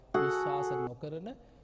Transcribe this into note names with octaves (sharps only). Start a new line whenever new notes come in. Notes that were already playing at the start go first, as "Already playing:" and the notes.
F#4 G#4 A4 F#5